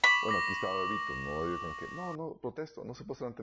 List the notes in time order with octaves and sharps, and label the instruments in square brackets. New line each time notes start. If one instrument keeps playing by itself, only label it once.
[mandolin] B5 [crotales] C#6 D6 F#7
[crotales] D6 A#6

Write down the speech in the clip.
Bueno, aquí estaba Bebito, no digo como que, no, no, protesto, no se postran ante